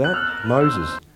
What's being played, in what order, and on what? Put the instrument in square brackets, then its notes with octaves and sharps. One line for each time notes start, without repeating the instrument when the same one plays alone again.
[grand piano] F#6
[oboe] A4 [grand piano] F6
[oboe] A#4
B4
[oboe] C5 [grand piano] E6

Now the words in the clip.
that? Moses